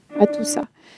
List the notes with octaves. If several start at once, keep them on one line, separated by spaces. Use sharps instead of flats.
D4